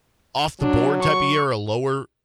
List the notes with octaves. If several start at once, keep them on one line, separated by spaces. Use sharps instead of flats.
F#3 D4
C#6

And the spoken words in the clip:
off the board type of year, or a lower